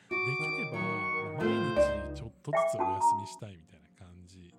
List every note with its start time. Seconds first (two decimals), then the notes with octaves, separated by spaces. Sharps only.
0.11 F#4 D6
0.39 D#3
0.74 F#3 C#6
1.40 A2 A3 F4 C5
1.77 C#2 D#4 D5
2.53 E5 G5 D6
2.79 C#4 F#4 A5 D#6
3.01 A#5